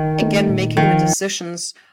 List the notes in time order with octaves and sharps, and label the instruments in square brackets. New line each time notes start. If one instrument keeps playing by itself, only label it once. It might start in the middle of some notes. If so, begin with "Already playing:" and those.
Already playing: [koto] D#3
[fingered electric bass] A3
A#2
[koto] D#3 [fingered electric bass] F3